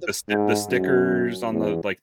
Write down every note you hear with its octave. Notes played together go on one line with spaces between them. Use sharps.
G#2
F#2
E2